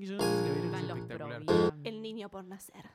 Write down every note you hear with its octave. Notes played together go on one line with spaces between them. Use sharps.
A#1 F5 G#5
F2 G#2 F3